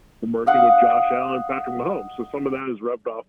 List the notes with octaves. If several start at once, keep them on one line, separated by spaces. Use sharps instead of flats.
D#5 F5 F#5